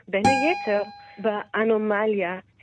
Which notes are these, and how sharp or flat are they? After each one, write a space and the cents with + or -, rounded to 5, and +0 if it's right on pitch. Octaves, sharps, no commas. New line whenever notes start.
G#5 -35